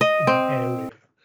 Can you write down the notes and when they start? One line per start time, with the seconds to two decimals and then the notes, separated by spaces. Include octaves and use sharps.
0.01 D#5
0.27 C4